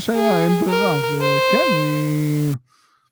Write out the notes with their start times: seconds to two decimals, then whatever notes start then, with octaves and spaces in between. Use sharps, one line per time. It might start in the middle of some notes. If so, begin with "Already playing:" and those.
0.16 G#4
0.69 A#4
1.21 C5